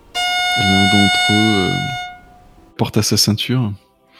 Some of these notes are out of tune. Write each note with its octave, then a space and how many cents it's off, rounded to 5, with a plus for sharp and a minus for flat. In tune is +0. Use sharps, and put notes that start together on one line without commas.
F#5 -40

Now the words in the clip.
l'un d'entre eux euh, porte à sa ceinture?